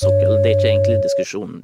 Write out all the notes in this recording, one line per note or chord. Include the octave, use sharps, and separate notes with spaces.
G2 C#5